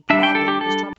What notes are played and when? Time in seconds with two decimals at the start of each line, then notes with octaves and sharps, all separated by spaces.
0.10 G3 D4 E5
0.23 G5
0.35 A4
0.48 G4
0.61 A4